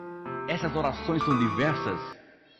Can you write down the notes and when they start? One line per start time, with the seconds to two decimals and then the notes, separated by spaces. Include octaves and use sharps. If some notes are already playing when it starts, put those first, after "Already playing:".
Already playing: F3
0.25 C3
0.60 D2
0.96 A3
1.21 D6
1.31 E3 C#6 D#6
1.65 C3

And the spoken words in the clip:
essas orações são diversas